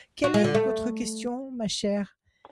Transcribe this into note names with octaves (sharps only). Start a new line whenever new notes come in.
F#4
G#3
D3
A3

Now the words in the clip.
Quelle est votre question, ma chère